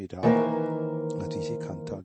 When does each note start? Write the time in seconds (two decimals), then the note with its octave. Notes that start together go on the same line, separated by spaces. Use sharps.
0.23 D#3 E3 A#3 A4 A#4 C5